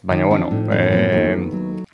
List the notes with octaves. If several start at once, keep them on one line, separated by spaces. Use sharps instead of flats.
D#3
F3 C4 D4
A2
A2 B3 C#4
F3 A#3 C4
D#2 A3 B3
D#2
F#3